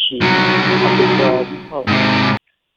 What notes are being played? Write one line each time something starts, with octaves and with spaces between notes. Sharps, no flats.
C2 F#3
G#2 C3